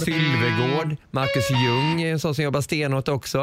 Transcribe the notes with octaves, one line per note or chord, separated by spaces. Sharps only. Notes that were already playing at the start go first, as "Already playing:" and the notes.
E3
C#5
F2 A#5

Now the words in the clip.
Sylvegård. Marcus Ljung, en sån som jobbar stenhårt också.